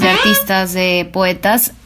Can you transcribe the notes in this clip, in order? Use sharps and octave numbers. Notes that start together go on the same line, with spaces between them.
F#4
C#5